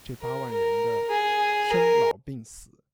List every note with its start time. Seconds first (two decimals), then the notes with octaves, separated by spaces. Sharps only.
0.21 A#4
0.51 A#4
1.10 G#4
1.69 A#4